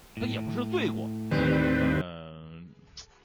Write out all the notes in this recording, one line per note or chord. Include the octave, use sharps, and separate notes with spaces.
A2
D#2 D#3 G3 C4 B4